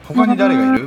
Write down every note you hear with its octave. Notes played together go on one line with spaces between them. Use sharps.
B3
B3
C4